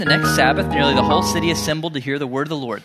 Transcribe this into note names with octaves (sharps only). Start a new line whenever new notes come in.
D#3 F6 G#6
D#2 D#6 F#6
D#3
D#2
B3 G#5
A#5
G#2 G#5 B5
A#5 C#6